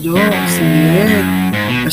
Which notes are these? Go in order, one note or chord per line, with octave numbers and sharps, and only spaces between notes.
F#2
F#2
F2
E2
F#2
G#2
B2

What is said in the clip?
yo, si es el